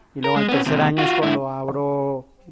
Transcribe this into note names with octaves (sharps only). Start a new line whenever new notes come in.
A#4
G#3
B3 C#4
D#2 C3
F4 F#4
G#2 E4